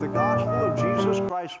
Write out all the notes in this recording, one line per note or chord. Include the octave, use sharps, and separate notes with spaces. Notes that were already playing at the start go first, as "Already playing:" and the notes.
Already playing: A#1 G3 D4
A#2 D5
A#1
D#5
A#1
A#2 D5
G3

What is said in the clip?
the gospel of Jesus Christ